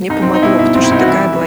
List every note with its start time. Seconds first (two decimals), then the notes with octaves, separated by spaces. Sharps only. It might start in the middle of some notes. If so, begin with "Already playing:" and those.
0.09 C2 D#4
0.22 C2 C4
0.34 D#4
0.42 B2 E4
0.47 D#4
0.59 B2 E4
0.75 C2 C4
0.84 E4
0.91 C2 D#4
0.99 F#4
1.07 E3 E4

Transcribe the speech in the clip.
мне помогло, потому что такая была